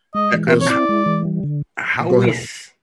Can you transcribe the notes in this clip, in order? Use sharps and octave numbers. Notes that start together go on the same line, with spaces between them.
G#3 D#5
E3
C4
C#5
E4 D5
G#3
E3
G3
D3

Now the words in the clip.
because. how is